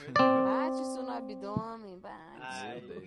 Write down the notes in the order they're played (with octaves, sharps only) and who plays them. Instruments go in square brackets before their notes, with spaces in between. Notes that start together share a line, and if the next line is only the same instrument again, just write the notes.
[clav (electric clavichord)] C4 D5